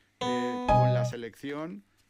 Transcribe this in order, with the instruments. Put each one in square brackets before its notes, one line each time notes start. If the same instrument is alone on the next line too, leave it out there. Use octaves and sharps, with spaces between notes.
[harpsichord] B3
[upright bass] B2 G3 [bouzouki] D#5 [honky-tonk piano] G#5